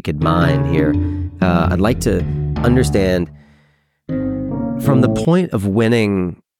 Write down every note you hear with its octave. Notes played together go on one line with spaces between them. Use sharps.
D#3
C#3
D4
F2
F#3
F2
E1
D2
D2
G1 D#3 C4
C3 A#3 C#4
A1 A2